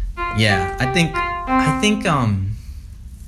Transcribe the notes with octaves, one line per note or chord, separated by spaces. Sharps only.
F4
G4
G4
F4
C4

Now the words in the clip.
Yeah, I think I think um